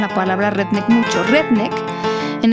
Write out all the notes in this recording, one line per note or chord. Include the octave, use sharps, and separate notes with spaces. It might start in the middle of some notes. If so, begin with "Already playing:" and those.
Already playing: F3 B4
G#3
A2
A2
F3
G#3
F3 B4
A3 C5
A#4
C#3 A4
C#3
F3
A3
F3
A3
D3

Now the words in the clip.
la palabra redneck mucho. Redneck en